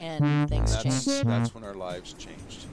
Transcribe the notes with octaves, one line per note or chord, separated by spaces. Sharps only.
D3
A1
C3
C#4
A#2